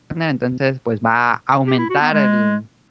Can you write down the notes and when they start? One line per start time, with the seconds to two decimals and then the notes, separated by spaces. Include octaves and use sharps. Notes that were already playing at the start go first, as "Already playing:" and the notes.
1.67 G4
1.79 E4
1.90 F#4
2.01 B3
2.12 G#3